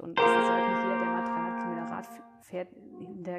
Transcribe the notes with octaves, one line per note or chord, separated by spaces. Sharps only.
A#3 F4 G4 G#4 A#4 C5